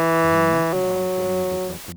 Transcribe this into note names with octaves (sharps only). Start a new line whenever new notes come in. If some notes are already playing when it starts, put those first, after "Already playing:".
Already playing: E3
F#3